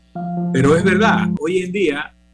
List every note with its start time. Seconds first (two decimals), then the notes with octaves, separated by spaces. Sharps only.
0.15 F3 F5
0.37 F3
0.59 G2
0.80 G#3
1.03 F3